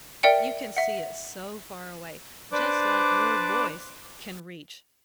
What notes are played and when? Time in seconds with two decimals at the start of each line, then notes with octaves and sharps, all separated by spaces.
0.23 A#4 D5 E5 G5 C#7
0.77 E5 F#5
2.52 D4 B4 C5 D5 D6